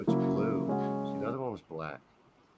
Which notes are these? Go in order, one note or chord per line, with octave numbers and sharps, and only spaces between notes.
C#3 F#3 A#3 E4
C#3 G#3 C#4 F#4